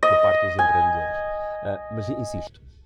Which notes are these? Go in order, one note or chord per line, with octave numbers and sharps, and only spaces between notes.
D#5
G#5